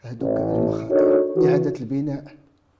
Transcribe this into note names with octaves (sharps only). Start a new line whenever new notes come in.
A1
D4 D#4 F#4 A4 A#4 C#5
E3 F#4